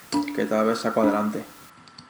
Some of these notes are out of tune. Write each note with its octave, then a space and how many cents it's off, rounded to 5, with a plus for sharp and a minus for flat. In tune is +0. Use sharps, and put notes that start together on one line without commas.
D4 -10
D4 -5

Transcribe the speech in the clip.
que tal vez saco adelante